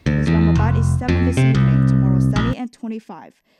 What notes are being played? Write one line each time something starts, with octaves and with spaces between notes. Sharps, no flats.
D2
E2
F1
F2
C3
C2
A#1